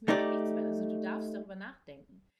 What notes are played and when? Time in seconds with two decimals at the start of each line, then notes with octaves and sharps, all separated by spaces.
0.08 A3 D#4 G4 D5